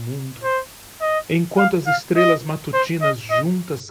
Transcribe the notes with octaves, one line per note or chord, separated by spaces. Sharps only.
C5
D#5
F5
F5
D#5
C5
D#5
D#5